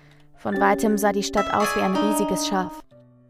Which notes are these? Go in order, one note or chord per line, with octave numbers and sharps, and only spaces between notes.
C#4 G4 A6
E5
G#4 D5 G#5 C#6
D4 D#4